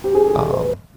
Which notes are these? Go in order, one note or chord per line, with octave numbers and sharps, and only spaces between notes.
G4
G#4
A4
B4